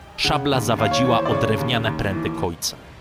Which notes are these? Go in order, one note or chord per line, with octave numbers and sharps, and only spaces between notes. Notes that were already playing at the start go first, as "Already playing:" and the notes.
C#3 F#5
D#2
D#2 F5
C#5
E3 C#5
C5
D5
C#3 C#5
D#2
D#2
E3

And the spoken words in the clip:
Szabla zawadziła o drewniane pręty kojca.